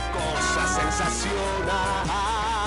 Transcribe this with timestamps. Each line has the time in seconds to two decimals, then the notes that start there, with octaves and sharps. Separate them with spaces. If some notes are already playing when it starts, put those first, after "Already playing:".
Already playing: F4
0.33 F#4
0.74 G#4
1.56 B4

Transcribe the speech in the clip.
Cosa sensacional.